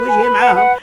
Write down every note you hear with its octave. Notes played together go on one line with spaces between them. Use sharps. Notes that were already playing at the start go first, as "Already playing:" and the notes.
Already playing: B4
G#5
B5
F#5
F#5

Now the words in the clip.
وجهي معاهم